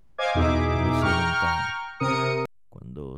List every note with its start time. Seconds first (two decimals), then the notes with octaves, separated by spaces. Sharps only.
0.18 C5 D#5 F5 G#5 D6 G#6
0.35 E2 B2 D#4 G#4 E5 D6
1.01 G5 A#5 C#6 F6
2.00 C3 A#4 D#6 C#7